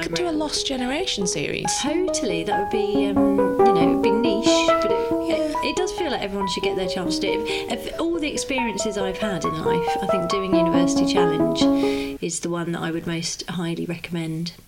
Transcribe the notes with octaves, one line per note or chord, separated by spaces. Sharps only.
B4
G#4
G#4
G5
B4
G#4
G#4
G#5
D#4
D#5
G#4
G#5
G4
C#4
C#4
B4
G4
C#4
A#4
E4
E4
E5
A#4
E4
D#5
B5
G#4
G#5
D#5
B5
G4
C#5
D#4
A#4
G4
C#5
E5
B4
B4
A#5
E5
B4
E5
C#6
A#4
G5
E5
C#6
E4
C#4
C#4
G#4
E4
C#4
G#4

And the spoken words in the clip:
They could round. do a Lost Generation series. Totally, that would be um, you know it'd be niche, but it, yeah. it, it does feel like everyone should get their chance to do it. If, if all the experiences I've had in life, I think doing University Challenge is the one that I would most highly recommend.